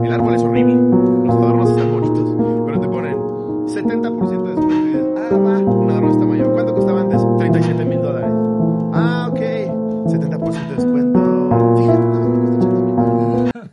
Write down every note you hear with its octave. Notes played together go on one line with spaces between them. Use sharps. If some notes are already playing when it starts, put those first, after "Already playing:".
Already playing: A#2 B3
A#2
B3
F#3
A#2
G#4
D#4
A#3
F#3
G#4
D#4
A#3
F#3
D#4
C4
G3
A#2
D#4
C4
G3
A#2
E3
C4
A3
E3
E3
C4
A3
E3
E4
B3
F#3
A#2
E4
B3
F#3
A#2
B3